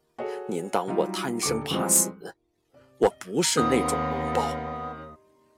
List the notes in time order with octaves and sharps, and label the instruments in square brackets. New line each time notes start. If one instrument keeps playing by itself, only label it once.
[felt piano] F#4 G#4 A4 C#5
F#3 G3 D#4 F4
D#1 D2 A4 D6 C#7
E3 F3 G3 G#3 C4
[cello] D#2 [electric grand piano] D#3 C4 [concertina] B3 [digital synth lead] D#6